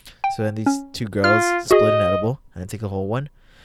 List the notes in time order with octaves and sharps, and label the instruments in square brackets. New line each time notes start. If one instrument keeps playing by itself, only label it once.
[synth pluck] G5
C#4
[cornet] F4 [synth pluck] F6
[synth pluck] F#4 G#4 [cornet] D#5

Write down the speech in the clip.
So then these two girls split an edible, and I take the whole one,